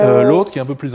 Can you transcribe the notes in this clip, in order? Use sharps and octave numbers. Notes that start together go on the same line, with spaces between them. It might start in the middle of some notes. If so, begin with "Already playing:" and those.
Already playing: G#3